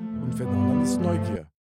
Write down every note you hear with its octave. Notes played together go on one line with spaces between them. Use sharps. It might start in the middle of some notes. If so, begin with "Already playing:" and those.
Already playing: F3 A3
E2 B2
G2 G3 B3
F2 C3
G2 F3 A3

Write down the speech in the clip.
und für den anderen ist Neugier.